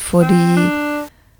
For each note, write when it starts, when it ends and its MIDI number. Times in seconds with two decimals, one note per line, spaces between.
0.21 0.52 60
0.57 1.01 62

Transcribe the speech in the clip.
vor die